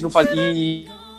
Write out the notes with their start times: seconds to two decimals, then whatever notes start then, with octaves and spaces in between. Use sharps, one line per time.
0.22 D5
0.37 C#5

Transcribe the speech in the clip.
não fazia. E